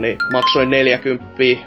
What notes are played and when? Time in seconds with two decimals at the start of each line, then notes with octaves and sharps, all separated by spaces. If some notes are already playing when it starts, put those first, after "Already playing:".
0.20 F6
0.31 A6
0.42 C6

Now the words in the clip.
niin maksoin 40.